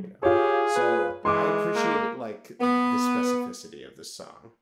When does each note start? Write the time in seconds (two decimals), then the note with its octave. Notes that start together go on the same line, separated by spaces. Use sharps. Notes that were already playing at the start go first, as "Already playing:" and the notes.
0.23 F4 G4 G#4 C#5
0.75 B4
1.25 E3 G#3 C6 D6
1.75 A#3
2.60 B3